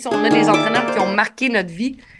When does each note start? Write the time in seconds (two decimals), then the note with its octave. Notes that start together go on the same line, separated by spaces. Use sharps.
0.11 D4 G#4
0.31 D#3 A#3
0.54 D5 E5 D6
0.75 A#3 D5
0.88 C5
0.99 C5